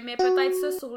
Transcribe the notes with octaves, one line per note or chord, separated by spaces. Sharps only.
F#4